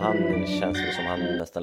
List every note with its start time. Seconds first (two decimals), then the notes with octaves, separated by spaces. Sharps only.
0.01 F3 F#3 E4 B4 B5
0.33 F#2 D4 D6
0.74 F#4 F#5 C6 G6 A6 A#6
0.95 G5 A#5
1.17 F#3 C4 D#4 F4 G6